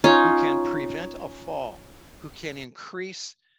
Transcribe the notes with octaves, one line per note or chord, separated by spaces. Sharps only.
C#4 D#4 F4